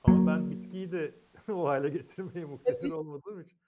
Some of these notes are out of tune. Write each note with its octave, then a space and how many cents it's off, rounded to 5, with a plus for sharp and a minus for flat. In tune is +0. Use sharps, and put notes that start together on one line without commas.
F#3 +0 A#3 +0